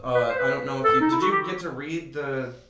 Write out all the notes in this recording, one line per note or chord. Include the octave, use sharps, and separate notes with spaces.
B4
C5
B4
A4
D#4
E4
F#4
G4